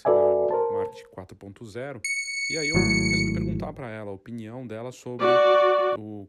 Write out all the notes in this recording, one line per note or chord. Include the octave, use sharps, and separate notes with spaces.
F#4 A4 B4 D5 E5 G#5
A#4 C5 A5
C#7
G#1 A2 F#3
F#4 D5